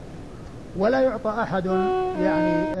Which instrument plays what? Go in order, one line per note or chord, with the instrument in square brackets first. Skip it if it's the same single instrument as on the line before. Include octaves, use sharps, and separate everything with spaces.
[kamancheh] F#4
D#4